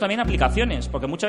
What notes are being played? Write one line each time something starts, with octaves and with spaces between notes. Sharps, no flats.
B1 C#4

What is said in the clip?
también aplicaciones, porque muchas